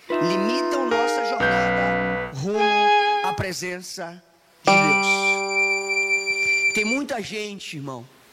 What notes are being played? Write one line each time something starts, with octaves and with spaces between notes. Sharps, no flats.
D#4 F4 B4 E5
G#4 A#4 F5
B1 F#2 B4 G6
G#4 G#5
G3 D7